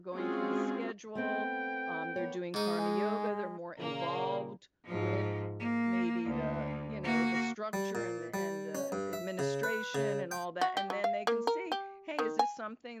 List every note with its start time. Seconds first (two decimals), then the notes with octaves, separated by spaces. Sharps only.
0.14 G#3 C4 C#4 F4 F#4 G#4
1.15 A3 B3 C4 G5
2.16 A#3 B3 C#5
2.54 G#2 D#4
2.76 G#3
3.79 A#2 C#3 A#3
4.85 G#2 F3
5.60 A#3
6.26 D2
7.03 A#3 F#4
7.73 G3
7.95 A#2
8.34 G3
8.75 C#4
8.92 G2
9.13 E5
9.39 C#3
9.63 B4
9.95 C#3
10.31 G5
10.61 F#4
10.77 G4
10.90 F#3
11.04 F5
11.27 A#3
11.47 A#4
11.72 G4
12.19 D#3
12.39 G#5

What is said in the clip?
going through the schedule. Um, they're doing karma yoga. They're more involved with maybe the you know the structure and the and the administration and all that. And then they can see hey is this something